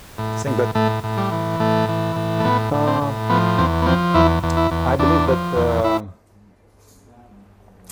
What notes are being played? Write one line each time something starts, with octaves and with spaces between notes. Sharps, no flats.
A2
A2
A2 A3
A2
G3
E3
A2 A3
E3
A2
A3
A2 B3
A2
C4
A2
F3 B3
E2 C4
B3
F3 C4
E2 E4
E2
E4
E2
E2 D4
F3
E2
E4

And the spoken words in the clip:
to think. But um I believe that uh,